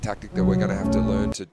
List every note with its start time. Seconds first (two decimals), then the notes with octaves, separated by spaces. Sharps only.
0.33 C#2 B2 F#3
0.76 B1 E2 A3 C#4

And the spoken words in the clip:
tactic that we're going to have to learn to,